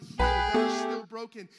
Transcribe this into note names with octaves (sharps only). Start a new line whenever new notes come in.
B1 G#4 B4 G5 B5 F#6
A3 B3 G4